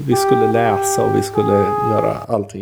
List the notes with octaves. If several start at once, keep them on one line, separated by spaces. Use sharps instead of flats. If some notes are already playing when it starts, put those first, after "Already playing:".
G4
G4
G#4